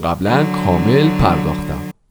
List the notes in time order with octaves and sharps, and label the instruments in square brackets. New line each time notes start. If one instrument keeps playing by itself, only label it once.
[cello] D3 F#3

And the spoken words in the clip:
قبلا کامل پرداختم.